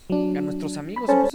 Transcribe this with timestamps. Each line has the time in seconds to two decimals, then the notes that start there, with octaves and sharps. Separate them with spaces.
0.10 F#3 D4
0.96 B5
1.09 C#4 A4 C5 A5